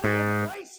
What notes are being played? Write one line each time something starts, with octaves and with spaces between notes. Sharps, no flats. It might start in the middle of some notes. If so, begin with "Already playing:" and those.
G#2